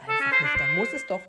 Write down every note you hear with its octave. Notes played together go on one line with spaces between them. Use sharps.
A4
C#4
C5
D4
C5